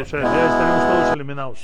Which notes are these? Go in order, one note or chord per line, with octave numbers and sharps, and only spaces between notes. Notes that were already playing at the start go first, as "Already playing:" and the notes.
B2 G#3 B3 E4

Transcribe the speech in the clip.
O sea, ya estaremos todos eliminados.